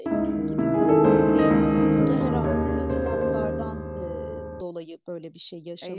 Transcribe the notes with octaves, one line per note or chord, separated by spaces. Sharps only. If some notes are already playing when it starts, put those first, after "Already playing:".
E4
C#2 D#4
D#3
C3 E4
G#4
D#3
A4
C#2 C5
D#3
D#5
C#2
D#3
C#3
D#2
D#2 C#5
C#3
C#3 C5
C5
D#2
C5